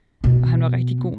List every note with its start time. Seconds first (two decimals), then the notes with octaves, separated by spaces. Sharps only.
0.24 B2 B3